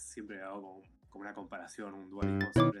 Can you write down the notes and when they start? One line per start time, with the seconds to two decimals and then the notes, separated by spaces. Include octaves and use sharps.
2.22 G2
2.41 A6
2.56 B2 D#3 E4 C#5 D6